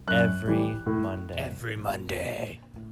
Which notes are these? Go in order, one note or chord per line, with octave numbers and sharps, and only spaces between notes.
F#2 F#6
E3 G3
A2